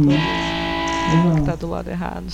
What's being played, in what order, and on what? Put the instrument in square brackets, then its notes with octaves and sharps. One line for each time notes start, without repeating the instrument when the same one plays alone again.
[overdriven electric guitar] C#4 E4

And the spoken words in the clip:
é todo Exato. que tá do lado errado.